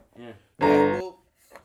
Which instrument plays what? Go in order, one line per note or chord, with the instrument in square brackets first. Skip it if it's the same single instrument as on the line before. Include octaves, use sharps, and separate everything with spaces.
[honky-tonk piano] G1 A#5 [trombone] D3